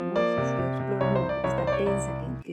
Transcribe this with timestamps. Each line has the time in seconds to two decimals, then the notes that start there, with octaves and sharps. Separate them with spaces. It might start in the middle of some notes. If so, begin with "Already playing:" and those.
Already playing: F3
0.16 A#3 D5
0.37 C3
0.59 C3
0.80 C3
1.01 C2 C#5
1.15 C5
1.23 C2
1.29 D5
1.44 C2 C#5
1.58 C5
1.65 C2 D5
1.73 C#5
1.86 C2 D5
2.08 C2